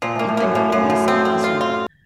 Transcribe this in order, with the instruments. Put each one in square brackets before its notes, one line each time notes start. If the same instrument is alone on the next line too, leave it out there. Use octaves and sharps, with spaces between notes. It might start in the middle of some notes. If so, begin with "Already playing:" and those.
[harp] A#2 [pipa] F3
[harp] A2 [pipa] A#3
[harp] A2
[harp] F#2 [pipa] A#3
[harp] A2 [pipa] A#3
[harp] F#2 [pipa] F3
[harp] A2 [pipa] F3
[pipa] C4
C4
F4
F4